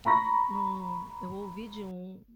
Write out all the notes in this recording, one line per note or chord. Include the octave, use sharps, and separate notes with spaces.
A#5 B5 C#6 A#6